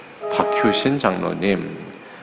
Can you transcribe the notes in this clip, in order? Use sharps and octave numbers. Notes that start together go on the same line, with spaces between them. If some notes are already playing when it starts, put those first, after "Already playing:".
G#4 D#5 E5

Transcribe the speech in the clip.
박효신 장로님,